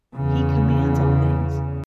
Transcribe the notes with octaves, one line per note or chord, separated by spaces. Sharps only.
E2 C#3